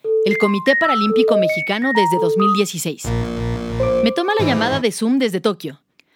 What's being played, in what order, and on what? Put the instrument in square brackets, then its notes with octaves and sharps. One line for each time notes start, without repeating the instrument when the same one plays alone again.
[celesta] A4
C7
C6
A#6
E6
A4
D#5
C#7
A#6
A#5
A4
D#6
[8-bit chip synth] A#1 A#2
[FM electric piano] C5 D6
[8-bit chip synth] G#2 E3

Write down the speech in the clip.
el Comité Paralímpico Mexicano desde 2016. Me toma la llamada de Zoom desde Tokio,